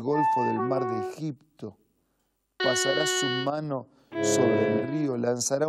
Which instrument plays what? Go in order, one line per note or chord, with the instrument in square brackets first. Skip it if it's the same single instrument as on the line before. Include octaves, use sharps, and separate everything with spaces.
[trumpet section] A5
F#4
[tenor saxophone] F#4
[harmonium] G#2 C#3 [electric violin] E4